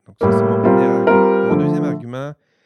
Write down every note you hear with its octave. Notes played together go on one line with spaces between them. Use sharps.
A2 G3 A#3
G3 C4 F4 A#4
G3 C4 F4 A#4
D3 F3 A3